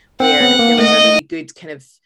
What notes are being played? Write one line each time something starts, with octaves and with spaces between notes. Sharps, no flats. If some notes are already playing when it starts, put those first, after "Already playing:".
C4 F#5
B3
A#3
A3 D#5